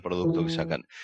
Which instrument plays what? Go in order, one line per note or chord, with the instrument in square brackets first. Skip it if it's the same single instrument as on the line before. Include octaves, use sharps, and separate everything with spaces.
[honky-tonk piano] E3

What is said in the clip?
producto que sacan.